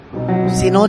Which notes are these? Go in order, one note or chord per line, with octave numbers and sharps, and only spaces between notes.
B2 G3 C4 D#4
F#3
B2 G3 C4 D#4